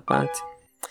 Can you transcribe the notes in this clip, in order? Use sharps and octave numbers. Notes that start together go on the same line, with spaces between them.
B4 G#5 D6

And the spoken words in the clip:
parte.